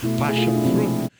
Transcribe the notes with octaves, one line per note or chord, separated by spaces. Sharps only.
B2 A3 E4
G#4
B2 A3 F4
E4
D4
C3 F3 G#3 C4